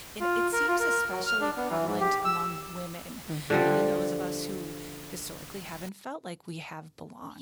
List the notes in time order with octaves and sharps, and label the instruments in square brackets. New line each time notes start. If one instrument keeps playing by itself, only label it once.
[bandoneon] F4
A#4
F4
A#4
F#3
F6
D4
B3
E3
G#2
G4
E6
[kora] D3 F3 G3